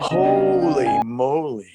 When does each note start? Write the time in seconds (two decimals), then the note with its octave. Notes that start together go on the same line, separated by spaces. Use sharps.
0.11 C#3 F#3 B3 D4 D#5
0.36 F5
0.62 G5
0.86 G#5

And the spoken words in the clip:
Holy moly.